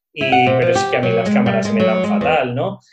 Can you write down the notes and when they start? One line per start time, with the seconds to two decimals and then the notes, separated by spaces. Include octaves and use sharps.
0.21 E4
0.32 F#5
0.46 C3
0.62 F3
0.75 G4
1.03 F#3
1.26 G#3
1.46 G3
1.65 G#3
1.80 F#3
2.04 G#3
2.21 E2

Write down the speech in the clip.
Y, pero es que a mí las cámaras se me dan fatal, ¿no?